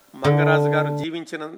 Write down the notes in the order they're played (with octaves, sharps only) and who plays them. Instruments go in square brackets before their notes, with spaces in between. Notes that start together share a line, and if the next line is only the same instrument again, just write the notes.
[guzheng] D3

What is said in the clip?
మంగరాజు గారు జీవించిన